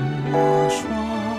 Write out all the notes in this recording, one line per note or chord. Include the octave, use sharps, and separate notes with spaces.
G4 B4 E5 G#5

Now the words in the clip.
我说，